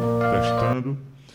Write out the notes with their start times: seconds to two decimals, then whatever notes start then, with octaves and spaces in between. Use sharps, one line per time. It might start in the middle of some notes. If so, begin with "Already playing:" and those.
Already playing: A#2 F3 A#3 A#4 D5
0.21 D5 F5
0.47 D5
0.57 C5 D#5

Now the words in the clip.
testando.